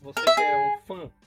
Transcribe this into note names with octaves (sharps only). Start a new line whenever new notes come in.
A#4
E5
G#4